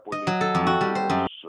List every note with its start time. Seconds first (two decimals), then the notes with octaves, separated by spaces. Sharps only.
0.12 D#5
0.27 F#3
0.41 A4
0.55 F2
0.67 F#4
0.81 G3
0.95 C5
1.10 F#2